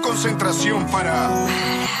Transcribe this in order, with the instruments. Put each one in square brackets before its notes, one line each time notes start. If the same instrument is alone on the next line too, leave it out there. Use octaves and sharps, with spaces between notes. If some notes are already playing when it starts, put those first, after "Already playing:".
Already playing: [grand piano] E4
C#3
E3
E4
C#4
E2
B2
B3
F#3
F#3
B3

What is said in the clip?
concentración para... Para...